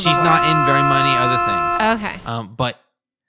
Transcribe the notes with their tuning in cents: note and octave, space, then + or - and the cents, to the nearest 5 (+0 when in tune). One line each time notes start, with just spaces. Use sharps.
F4 +0 E6 +0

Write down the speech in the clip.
She's before. not in very many other things. Okay. Um, but